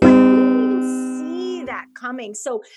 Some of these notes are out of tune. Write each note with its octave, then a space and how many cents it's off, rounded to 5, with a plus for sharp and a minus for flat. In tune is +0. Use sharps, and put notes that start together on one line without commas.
G3 +35 C4 -35 D#4 +0